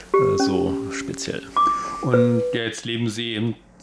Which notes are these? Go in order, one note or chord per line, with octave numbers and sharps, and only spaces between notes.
G4
C#4
D6
B4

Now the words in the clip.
so speziell. Und ja, jetzt leben Sie, im,